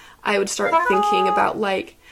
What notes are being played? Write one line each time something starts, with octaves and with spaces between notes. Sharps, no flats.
F5
E4
F4
B4
G#4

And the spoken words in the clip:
I would start thinking about like